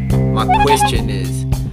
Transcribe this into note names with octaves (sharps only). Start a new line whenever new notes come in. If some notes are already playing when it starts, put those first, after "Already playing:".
F#5
A5
G#5
A5
G#5